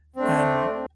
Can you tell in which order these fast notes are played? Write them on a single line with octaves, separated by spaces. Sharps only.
C4 D4 A3